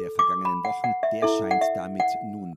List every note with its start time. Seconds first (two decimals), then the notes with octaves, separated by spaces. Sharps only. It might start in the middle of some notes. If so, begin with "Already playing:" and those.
Already playing: A4
0.19 D6
0.45 B5
0.65 F#5
0.84 F#5
1.03 E5
1.22 E4 A4 E5
1.51 F#5
1.61 E5
2.00 F#5